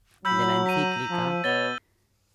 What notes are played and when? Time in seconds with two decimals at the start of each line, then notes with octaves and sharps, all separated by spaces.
0.25 F#3 B5 E6 G6 F#7
0.66 A#5 B6 D#7
1.10 F3
1.44 B2 C#5 A6 G7